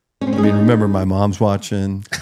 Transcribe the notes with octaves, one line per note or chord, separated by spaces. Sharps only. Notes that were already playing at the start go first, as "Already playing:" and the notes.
C#4
C4
C#4
G#4
D#4